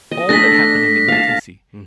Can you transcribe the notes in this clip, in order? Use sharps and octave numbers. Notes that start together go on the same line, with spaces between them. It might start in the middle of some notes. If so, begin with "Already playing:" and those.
D#5
A3 D4 A#6 B6
F5 A5